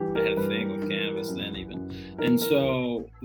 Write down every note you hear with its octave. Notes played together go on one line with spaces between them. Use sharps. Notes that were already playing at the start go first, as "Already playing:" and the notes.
Already playing: G2 E3 G4
A#4
G2 B4
E3
F#2
F#2
E3 A#4
A#4